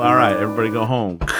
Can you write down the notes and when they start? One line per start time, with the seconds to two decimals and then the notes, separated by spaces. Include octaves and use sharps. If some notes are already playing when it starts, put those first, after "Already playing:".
Already playing: G#2 B4
0.17 D5 D6
0.32 B3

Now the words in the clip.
All right, everybody go home.